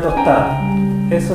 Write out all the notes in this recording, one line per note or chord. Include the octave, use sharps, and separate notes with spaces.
G#5
C#4 G5 A#5
C#3
G3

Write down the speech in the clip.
tostada. Eso